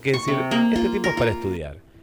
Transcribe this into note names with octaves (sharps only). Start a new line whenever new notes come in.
C#6
C3
A#3
F4
A#4
F4